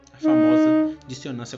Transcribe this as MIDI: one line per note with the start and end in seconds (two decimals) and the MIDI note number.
0.23 0.90 63